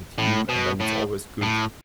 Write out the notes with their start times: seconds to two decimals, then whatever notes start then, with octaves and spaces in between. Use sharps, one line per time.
0.18 A2
0.49 B2
0.80 A2
1.42 A2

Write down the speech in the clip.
a team, uh, then it's always good